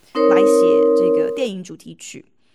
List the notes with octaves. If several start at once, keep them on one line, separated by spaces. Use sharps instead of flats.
C4 D#4 A#4 C5 C#5